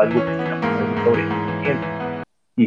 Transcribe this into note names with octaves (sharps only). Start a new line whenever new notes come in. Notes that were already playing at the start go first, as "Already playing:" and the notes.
Already playing: E3 E4
E3
C#4
E3
B3
E3
G#2 A#3
G#2
G#2
E3
G#2
E3
E3
E3
B3